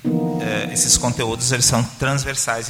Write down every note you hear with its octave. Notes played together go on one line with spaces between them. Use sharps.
D3 E3 F3 A#3 B3 D#4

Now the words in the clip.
é, esses conteúdos eles são transversais